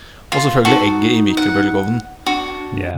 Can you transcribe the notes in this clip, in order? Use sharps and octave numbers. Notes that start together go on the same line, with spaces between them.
F4
D#4 F#4 A4
F#5
D4 F#4